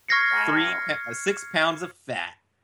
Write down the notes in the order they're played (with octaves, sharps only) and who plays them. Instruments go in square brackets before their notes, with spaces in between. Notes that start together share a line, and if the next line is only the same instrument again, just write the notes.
[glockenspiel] C#6 F6 G#6 A#6 C7 C#7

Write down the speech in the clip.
Wow. Three uh, six pounds of fat,